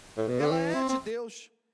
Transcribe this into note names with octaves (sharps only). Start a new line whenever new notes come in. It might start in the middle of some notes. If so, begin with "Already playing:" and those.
A2
B2
D3
E3
C4
C4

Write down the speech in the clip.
ela é de Deus